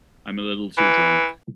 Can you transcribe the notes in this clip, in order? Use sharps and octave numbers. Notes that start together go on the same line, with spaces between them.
E3